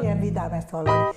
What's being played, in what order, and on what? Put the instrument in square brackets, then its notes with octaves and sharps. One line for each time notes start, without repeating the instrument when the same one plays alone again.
[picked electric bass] A1 A2 E3
[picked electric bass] A2 [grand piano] G4 D#5 B5